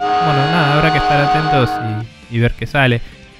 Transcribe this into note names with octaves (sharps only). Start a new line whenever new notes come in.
D#3 G#4 F#5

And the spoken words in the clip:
bueno, nada, habrá que estar atentos y, y ver qué sale.